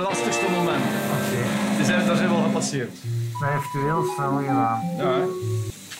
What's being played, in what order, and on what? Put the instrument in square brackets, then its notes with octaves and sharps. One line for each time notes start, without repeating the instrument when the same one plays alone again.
[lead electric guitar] D4 [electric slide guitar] F4 A#4
[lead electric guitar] F2 G3 [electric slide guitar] C#3 G#3 D#4
[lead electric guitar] C2 [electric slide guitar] F#3 G#3 C4
[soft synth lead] A#2
B5
B5
F#4
G#5
C#4
G5
F3
F#4
A2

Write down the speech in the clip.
lastigste momenten. Oké, zijn, daar zijn we al gepasseerd. dat heeft u heel snel gedaan. Ja, hè?